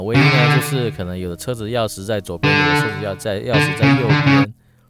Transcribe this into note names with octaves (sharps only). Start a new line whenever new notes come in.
C#3
D3
D3
D3
C#3
D3
C#3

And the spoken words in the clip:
唯一呢，就是可能有的车子钥匙在左边，有的车子要在钥匙在右边。”